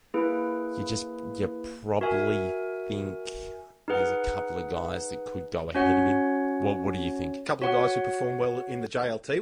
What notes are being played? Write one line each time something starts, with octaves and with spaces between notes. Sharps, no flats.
A#3 E4 G#4 B4
F#4 A#4 E5 G#5
D#4 G#4 B4 F#5
C#4 F#4 C#5 F#5
F#4 C#5 F#5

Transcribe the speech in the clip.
you just you probably think there's a couple of guys that could go ahead of him. What What do you think? A couple of guys who perform well in the JLT.